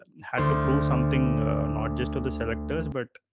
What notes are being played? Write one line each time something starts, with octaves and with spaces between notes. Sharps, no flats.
D2 C5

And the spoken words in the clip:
had to prove something not just to the selectors but